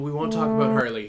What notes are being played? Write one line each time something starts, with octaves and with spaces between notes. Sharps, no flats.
A3